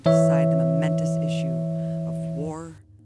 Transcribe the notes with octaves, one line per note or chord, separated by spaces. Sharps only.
E3 C#5 E5